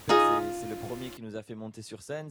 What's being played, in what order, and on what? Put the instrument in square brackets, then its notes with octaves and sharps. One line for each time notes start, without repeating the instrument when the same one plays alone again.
[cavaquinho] D#4 G#4 D#5 [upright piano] F4